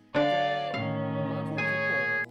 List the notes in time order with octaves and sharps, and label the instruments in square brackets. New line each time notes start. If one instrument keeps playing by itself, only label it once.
[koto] D3 D4 [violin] D5 F5
[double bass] A2 D#3 [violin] C#4 [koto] F5
[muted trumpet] G#4 [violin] C#5 [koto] G#5